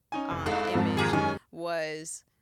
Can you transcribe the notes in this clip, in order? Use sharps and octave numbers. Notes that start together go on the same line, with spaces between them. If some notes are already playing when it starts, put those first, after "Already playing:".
C#4 D#4 G#5
F1
G2 G#3 E4 A4 F5
F2 G#2 F3
D#3 F4 G4 G#4 A#5
F#2 D#3 G#3 C#4 G#5